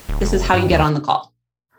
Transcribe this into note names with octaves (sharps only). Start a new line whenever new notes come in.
D1
F1
G2
D2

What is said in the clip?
This is how you get on the call.